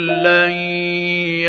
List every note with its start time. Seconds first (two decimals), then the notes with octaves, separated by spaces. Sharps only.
0.07 F4 D#5 F5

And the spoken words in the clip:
لن